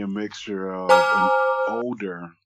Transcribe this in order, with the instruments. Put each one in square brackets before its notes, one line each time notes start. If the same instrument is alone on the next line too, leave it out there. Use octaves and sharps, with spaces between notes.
[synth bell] C5 G#5 A#5 D6 F6